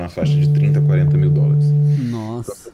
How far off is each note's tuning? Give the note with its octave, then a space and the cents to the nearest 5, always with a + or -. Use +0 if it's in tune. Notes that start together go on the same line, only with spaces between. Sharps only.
D3 -5